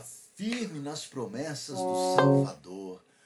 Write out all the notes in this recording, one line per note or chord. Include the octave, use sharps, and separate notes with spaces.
F#3 C#4
C#3 C5